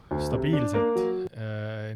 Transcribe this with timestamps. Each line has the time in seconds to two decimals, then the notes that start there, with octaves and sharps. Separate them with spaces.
0.11 D2
0.32 C3
0.53 D4
0.74 A#3
0.95 F#3